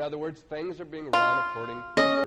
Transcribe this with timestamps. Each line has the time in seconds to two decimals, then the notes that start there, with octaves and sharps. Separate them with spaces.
1.13 F4
1.97 C#4 D#5